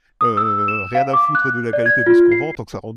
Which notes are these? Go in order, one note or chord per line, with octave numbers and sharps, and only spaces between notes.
D#6
E6
E7
F5
D6
F#6
D5
G#6
F4
C7